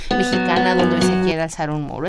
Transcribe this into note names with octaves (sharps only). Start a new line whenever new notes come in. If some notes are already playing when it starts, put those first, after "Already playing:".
B3
F#3
B3
F#2
F#3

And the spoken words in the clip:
mexicana donde hoy se quiere alzar un muro.